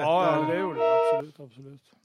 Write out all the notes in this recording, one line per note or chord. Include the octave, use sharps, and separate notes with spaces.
D#4
A#4 E5